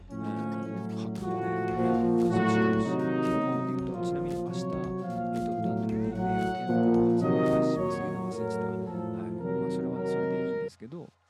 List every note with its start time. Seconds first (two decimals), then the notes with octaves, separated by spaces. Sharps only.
0.11 A2 F3 C#4
0.66 A2 F#3
1.20 A2 F3 F#4
1.75 A#2 F3
2.29 A2 F#3 F#4
2.84 C3 D#3 F#3 D#4
3.39 C3 F#3
3.94 A#2 F3 F4
4.48 C3 F#3 C#5
5.03 A#2 F3 F5
5.58 A2 F#3
6.12 A2 F#3 F#5
6.67 A#2 F3
7.21 C3 D#3 F#3 D#5
7.76 A#2 F#3 C#5
8.31 A2 F#3 A#4
8.85 A2 F3 A4
9.39 C3 D#3 F#3 A#4
9.94 C3 D#3 F#3 A#4